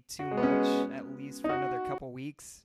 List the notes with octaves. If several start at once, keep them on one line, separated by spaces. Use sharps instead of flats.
F#4
G#3
B3
C#4
G#3
D#4
F#4